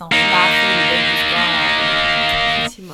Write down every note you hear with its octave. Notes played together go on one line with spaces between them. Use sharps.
A#3 D#4